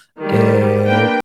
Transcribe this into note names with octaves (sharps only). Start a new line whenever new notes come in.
D#3 G3
A#3 D4 B4 G5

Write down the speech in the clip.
אה,